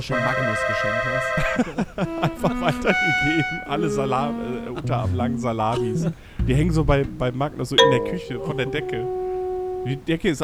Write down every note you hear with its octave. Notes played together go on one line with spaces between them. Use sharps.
C5 D#5 E5
E4
B3
F#5
G#3
A#3
B2
F#2
A#3
C#7
A#5
F#4
E3
A#1
D#4
G#2 A#4 C5 B5
G4
F#4